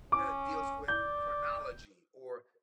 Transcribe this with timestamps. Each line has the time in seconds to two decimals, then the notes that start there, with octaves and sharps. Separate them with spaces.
0.12 C#4 D6
0.88 D5 G6